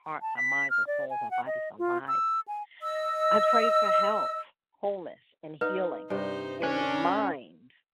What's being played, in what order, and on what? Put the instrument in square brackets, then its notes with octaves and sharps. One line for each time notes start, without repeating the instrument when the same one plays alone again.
[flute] A5
B6
F6
D5
G#5
F#5
D#5
F4
E6
G#5
[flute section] D#5 E6
[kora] D#4 [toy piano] B4
[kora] G2 C3 [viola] D#4 C5
[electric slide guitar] C#4 G#5 [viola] D4 A#4 [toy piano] C5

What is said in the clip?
hearts, our minds, our souls, our bodies, our lives. I pray for health, wholeness, and healing in the mind